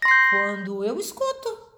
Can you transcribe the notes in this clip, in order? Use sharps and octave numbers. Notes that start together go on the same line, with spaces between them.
C6 G6 A#6 C7